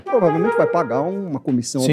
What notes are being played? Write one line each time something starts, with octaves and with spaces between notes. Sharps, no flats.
G4
G#4
A#4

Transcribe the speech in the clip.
Provavelmente vai pagar uma comissão, Sim.